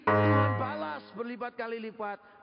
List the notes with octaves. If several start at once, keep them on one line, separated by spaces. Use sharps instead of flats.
G#2 G#3